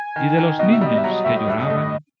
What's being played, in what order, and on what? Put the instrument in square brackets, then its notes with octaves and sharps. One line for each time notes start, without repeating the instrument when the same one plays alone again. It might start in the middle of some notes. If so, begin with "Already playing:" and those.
Already playing: [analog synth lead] G#5
[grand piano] D#3
D#3
[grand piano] B2 [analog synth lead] D#5
[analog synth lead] E5
[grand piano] G3 [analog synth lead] D#5
[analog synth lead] E5
[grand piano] F#3
[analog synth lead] D#5
[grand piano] A2 [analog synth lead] E5
[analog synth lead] D#5
[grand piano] G2 [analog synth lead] E5
[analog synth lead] D#5
[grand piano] A3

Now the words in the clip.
y de los niños que lloraban